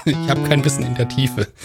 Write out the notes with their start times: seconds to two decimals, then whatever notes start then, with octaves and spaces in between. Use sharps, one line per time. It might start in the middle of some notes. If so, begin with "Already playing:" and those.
0.13 E3
0.36 D3
0.58 C#3
0.82 B2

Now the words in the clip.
Ich habe kein Wissen in der Tiefe.